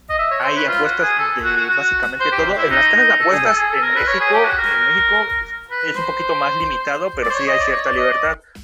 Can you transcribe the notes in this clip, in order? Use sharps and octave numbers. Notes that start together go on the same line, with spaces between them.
D#5
E5
C#5
C5
B4
F4
F#4
G#4
A4
F#4
F#4
F#4
C5
G4
E4
D#4
D#4
A4
G#4
A4
G#4
A4
A#4
B4
C#5
G#4
G4
F#4
A#4
B4
C5
D5
C5
C#5
D#5
D5
C#5
D5
D#5
D5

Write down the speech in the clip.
hay apuestas de básicamente todo. Ah, en las casas de apuestas en México, en México es un poquito más limitado, pero sí hay cierta libertad.